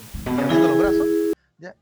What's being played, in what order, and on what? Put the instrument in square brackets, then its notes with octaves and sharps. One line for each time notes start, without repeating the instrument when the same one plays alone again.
[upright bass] G#2
B2
C#3
[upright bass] E3 [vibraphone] E4 G#4
[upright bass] E3